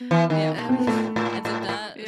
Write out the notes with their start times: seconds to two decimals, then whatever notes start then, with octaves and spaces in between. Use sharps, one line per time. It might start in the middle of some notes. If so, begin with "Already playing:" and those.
Already playing: B3
0.11 E3
0.30 D#3
0.58 B2
0.69 C4
0.78 B3
0.87 A2 A3
1.16 A2
1.45 A2
1.69 A2